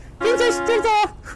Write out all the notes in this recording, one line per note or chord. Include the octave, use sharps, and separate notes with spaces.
C#4 F4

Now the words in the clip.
ケンちゃん知ってるぞ